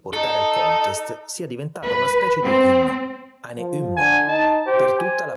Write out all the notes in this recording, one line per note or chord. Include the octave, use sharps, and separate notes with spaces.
D#4 A4
B4
C4
F3
D3 G#5
D#4 A5
G4 C5
C5 G#5